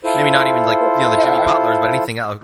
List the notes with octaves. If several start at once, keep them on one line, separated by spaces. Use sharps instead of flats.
E4 F4 A4 C5